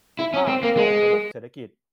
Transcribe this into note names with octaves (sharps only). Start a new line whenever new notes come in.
E4
C#4
C4
A#3
G#3